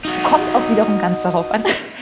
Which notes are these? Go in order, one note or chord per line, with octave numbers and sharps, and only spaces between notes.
D#4 F#4